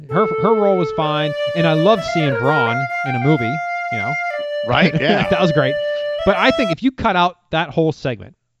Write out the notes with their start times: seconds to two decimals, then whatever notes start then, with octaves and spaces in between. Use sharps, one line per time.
0.09 A4
1.02 D5
1.97 E5
2.08 F5
2.20 D5
2.26 C#5
2.32 A#4
2.43 A#4
2.67 F5
2.90 F5
3.06 G5
3.21 F5
3.37 F5
4.30 D5
5.24 D5
6.19 E5
6.27 D5
6.35 E5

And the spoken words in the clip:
Her her role was fine, and I loved seeing Braun in a movie. You know, Right? Yeah. that was great. But I think if you cut out that whole segment,